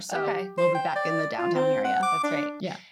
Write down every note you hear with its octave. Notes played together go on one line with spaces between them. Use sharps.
G4
C5
G5
D5
F4
C4
F#5
D6
D4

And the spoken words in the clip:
So okay. we'll be back in the downtown area. That's right. Yeah.